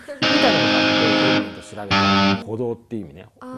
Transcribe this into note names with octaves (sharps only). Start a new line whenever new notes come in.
C4 D#4
G2